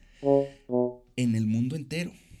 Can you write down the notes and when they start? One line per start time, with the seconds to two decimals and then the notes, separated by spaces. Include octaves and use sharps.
0.25 C#3
0.71 B2